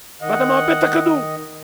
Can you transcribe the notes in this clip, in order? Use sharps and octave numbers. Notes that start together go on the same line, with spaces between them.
D#3 D#5 F#5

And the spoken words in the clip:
ואתה מאבד את הכדור.